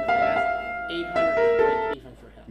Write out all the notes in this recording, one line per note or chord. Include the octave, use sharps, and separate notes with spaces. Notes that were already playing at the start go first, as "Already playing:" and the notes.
Already playing: E5
F5
E5
F5
E5
A#4
A4